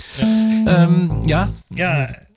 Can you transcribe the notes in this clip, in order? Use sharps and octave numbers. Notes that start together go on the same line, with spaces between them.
A3
E3
A1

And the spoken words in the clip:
Ja. Ehm, ja, Ja,